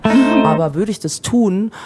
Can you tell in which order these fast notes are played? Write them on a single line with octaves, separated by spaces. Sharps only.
A3 D#4 C5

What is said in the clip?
Mhm. Aber würde ich das tun,